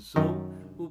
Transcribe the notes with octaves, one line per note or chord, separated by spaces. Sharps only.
F#2 D#3